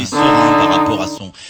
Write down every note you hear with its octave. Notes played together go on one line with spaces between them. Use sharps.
D3 D#4